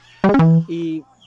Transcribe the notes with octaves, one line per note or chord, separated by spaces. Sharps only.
G3
G#3
C#4
E3